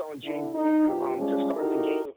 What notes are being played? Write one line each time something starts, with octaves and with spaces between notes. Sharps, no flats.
D3 E4
D#4
G2 C3 F4 G4
F3 G3 G#3 C#4
D#4 E4 F#4 G4 A4 A#4